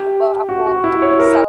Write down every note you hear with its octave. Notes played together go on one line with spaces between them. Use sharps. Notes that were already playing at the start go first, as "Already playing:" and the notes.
Already playing: G4
F#4
F#4
E4
C#5
A#4